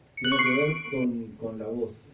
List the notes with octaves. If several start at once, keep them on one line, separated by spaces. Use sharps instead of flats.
C#7
F#6
C#6
C7
D7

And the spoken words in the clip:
tiene que ver con, con la voz,